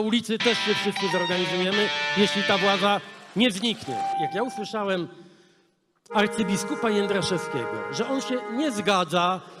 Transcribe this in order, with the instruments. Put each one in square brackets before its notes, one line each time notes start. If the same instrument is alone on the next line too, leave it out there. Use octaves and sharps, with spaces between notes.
[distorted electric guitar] G3 E4
G5 B5
A#5
F#3
D4 A4
[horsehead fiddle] G5
[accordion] G#3 G#4 [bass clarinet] A#4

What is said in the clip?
ulicy też się wszyscy zorganizujemy, jeśli ta władza nie zniknie. Jak ja usłyszałem arcybiskupa Jędraszewskiego, że on się nie zgadza